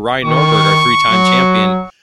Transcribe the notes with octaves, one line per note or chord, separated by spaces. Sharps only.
D#3 C#6
F#3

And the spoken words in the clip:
Ryan Norberg, our three time champion.